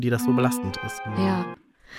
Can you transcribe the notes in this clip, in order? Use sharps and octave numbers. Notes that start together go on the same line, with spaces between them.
B3 A5
G#4 C5 G5
F3 A#3 C5 G#5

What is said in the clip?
die das so belastend ist. Ja.